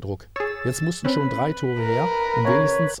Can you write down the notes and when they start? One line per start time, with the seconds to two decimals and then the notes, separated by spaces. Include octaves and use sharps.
0.36 G#4 C#5 E6 A6
1.05 C4 C#4 B4 B5
1.80 A#4
2.45 E2 C#3 C#5